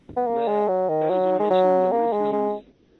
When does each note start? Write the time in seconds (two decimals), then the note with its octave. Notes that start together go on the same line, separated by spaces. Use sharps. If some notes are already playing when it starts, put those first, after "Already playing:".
0.16 B3
0.27 A#3
0.47 G#3
0.68 F#3
0.89 D#3
1.09 F#3
1.39 G#3
1.50 F#3
1.91 A#3
2.13 G#3
2.32 G#3